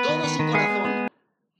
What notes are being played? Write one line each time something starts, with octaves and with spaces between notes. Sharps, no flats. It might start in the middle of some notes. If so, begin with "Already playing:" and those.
Already playing: B3 B4
D#3
D#3
D#3
G#3 B3 G#4
B3
B3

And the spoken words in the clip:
todo su corazón.